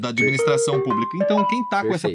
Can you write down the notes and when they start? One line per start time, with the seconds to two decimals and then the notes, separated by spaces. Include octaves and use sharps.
0.18 C#7
0.39 A#4
0.73 G4
0.90 C6
1.21 D5
1.37 B5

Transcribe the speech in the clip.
da administração pública. Então, quem tá com essa Perfeito.